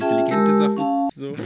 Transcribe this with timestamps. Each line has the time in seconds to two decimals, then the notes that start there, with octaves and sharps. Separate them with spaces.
0.01 C#4 F4 G#4 E5 G5 A5
0.31 G#3 G4 A#4 A5 E6
0.77 C#4 F5 A5